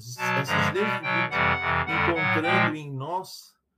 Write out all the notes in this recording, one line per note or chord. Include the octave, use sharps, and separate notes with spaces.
B2 F#3 A5
G2 D3 F3 G#3 A#5
B2 G3
B2 F#3 G5
F2 C3 E3 G3 F#5
F2 C3 E3
F2 D3 G3 F#5
A2 F#3 F#5
A#2 F3 G#3 G5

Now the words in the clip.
essas leis divinas encontrando em nós,